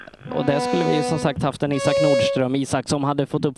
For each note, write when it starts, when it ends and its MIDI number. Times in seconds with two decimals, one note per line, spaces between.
0.29 1.34 59
1.73 2.36 73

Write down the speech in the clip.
Och där skulle vi som sagt haft en Isak Nordström, Isak som hade fått upp